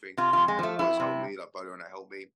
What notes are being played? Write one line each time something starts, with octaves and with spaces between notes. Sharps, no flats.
C3 F4
F2 F4
G#3
F3 A3
F2 E4
C3